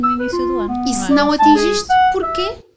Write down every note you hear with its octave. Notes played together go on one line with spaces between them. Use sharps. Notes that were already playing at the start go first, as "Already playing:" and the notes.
E6
B4
F4
B3
D5
A5
G#4
F#5
E5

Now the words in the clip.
no início do ano. E não se é? não é atingiste, porquê?